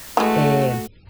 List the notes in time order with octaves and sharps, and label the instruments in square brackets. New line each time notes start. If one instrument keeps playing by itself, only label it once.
[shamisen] E3 G#3 [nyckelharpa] A3 [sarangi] F#4